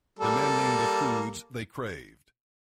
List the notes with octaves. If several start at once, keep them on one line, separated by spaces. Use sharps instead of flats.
G3 A#3 A4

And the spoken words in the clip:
demanding the foods they craved.